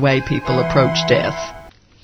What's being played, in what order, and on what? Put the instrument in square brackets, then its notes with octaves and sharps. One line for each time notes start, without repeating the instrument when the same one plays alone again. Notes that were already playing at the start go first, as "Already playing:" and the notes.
[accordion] C5 G#5
[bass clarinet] E3 [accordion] E4 F#5 C6 [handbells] B4 G#5 D#6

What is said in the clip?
way people approach death.